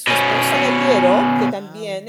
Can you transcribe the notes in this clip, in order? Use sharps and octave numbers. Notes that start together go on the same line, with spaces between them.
B2 C#4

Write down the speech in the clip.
su A un esposo. caballero que también